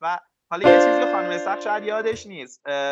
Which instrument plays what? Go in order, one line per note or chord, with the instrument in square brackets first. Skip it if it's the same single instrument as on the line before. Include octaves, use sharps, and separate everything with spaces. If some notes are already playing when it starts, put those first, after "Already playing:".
[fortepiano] D4 F4 C5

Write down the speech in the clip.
و حالا یه چیزی خانم استخر شاید یادش نیست.